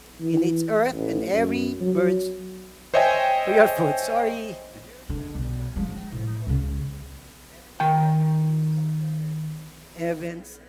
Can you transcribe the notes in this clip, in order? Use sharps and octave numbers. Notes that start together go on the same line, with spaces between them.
E3
A1
F#2
F#3
C5 C#5 D#5 E5 G5 G#5
D3
B1
F3 G#3
A2
C#2 C#3
D#3 G5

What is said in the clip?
in its earth, and every bird for your food. Sorry. And